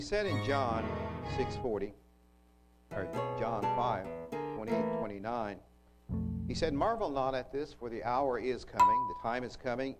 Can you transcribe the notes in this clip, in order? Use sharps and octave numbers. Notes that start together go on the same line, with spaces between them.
G#2 C#6 A#6
E2 G#2 B2 D#3 E3 A3
G1 C#2 D#3 G#4
E3
B2 C4 G#4 C#5
B2 G3 G#4 D5 A5
E2
D3 G#4 A#4
E3 A3 A#3
B1 F2 A3
B5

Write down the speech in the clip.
said in John 6:40 or John 5, 28 and 29, he said, Marvel not at this, for the hour is coming, the time is coming,